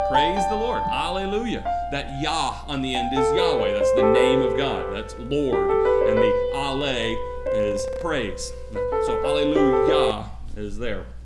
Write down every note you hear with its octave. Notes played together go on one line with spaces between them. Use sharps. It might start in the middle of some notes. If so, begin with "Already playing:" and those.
Already playing: D5 G5
A5
G5
F5
G5
A4
B4
C5
C5
G4
A4
B4
A4
G4
A4
B4
C5
B4
C5
B4
A4
A4
C5
G4
A4
C5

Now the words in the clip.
Praise the Lord. Alleluia. That Yah on the end is Yahweh. That's the name of God. That's Lord. And the Ale is praise. So Alleluia is there.